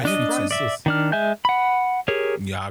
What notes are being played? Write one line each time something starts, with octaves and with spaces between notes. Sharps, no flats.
D4 D#5
D5 E5
D#3 D4 F6
G#3 E5 G#5 G6
F#5 B5
G4 G#4 A#4 C#5